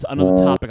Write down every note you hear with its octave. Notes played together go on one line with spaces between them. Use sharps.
F#2